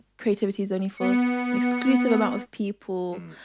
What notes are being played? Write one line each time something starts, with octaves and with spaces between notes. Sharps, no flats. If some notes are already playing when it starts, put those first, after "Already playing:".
B3 C#7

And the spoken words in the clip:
creativity is only for an exclusive amount of people